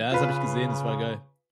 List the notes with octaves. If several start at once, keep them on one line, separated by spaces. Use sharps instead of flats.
C#3 F4 B4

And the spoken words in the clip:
ja, das habe ich gesehen, das war geil.